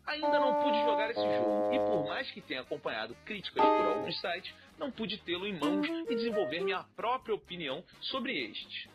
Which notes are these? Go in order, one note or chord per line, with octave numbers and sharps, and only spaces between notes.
D4
G#2
D#4 G4 G#4 D#5 A5
D4
E4
A#4
D#5
G4